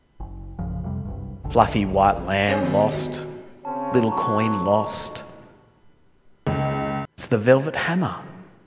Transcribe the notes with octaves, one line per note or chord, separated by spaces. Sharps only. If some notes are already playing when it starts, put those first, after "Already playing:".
F#1
A#1 F#2 C#3 F3
F2 C3 G3
F#1 C2 G2
F1 B1 D3
C4 G#4 C5 D5
D3 G3 B3
F#4
C#3 C4 C#4 A5
B1 F#3 A#5 C#6
C#2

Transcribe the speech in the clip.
fluffy white lamb lost, little coin lost. It's the velvet hammer